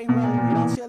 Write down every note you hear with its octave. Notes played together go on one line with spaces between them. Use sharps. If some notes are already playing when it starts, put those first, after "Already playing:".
B2
A#2
A#2
E3